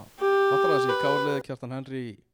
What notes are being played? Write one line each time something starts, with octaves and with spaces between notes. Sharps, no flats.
G4
B4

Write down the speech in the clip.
að þessi Káerliði Kjartan Henry